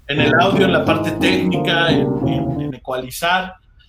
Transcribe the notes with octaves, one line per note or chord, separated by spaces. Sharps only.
C2 A#2 G3
F2 C#3 F3 A3
G#2 E3 G#3
G#1 F#2 D#3
D3 F3 A#3
C#2 B2 G3 A#3 D4
F1 D#2 C#3 E3
D3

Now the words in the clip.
En el audio, en la parte técnica, en, en, ecualizar.